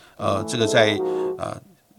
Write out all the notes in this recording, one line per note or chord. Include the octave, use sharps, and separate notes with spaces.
A2 E3 A3
G#3 C4 E4 A4
G#2 F3 A#3 D#4 F#4